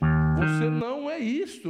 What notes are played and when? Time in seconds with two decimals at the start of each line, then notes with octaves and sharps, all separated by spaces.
0.02 D#2
0.42 D#3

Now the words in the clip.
Você não é isto.